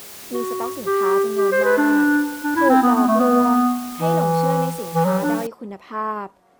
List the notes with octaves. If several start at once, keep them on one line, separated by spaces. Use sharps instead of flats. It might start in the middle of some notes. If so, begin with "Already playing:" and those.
F#4
G4
G4
C5
B4
D4
D4
E4
C4
B3
B3
A3
B3
E3
E3
F#3
D4